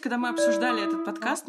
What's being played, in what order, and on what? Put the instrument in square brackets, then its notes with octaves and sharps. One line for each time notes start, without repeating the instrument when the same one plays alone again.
[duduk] E4
[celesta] D5
D#6
[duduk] A3